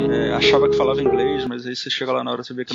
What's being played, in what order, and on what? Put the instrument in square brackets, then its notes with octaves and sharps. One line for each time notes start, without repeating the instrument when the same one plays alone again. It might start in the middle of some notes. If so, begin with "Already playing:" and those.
Already playing: [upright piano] C#2 C#3 E3 G#4
G#4
G4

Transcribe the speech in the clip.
Uhum. É, achava que falava inglês, mas aí você chega lá na hora você vê que